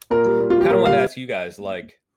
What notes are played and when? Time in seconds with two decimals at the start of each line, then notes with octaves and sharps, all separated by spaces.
0.10 A#2 A#4
0.25 G3
0.40 A#2
0.50 F4
0.56 G3 G4
0.70 A#2 A#4
0.85 G3 F5